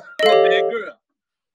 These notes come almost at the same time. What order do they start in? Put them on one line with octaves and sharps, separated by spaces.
D#5 A4 F5 C#5 G4